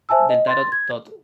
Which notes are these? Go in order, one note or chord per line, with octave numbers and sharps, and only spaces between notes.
C5 E5 G#5 A5 E6
D#5
C6 A6
G#6